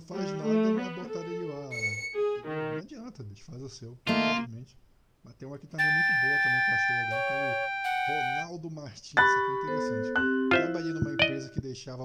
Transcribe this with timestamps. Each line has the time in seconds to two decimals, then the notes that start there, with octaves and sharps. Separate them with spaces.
0.13 G3
0.44 A3
0.78 B3
1.07 A4
1.72 C#7
2.16 G#4
2.49 D#3
4.07 D#3 A3 A#3 F4
5.79 G5 A6
7.11 C#5
7.84 F#5
9.17 G4 B5 C#6 F#6 A6
9.67 B3 A4 C5
10.16 C4 G4 F#6
10.51 E4 F4 C5 E5
11.19 D5 D#5